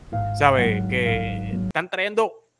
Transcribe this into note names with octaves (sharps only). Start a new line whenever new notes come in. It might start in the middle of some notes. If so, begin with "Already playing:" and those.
G#1 F5
G#2 F#3 F#5
G#1 F5
F#3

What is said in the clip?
¿Sabe? Que están trayendo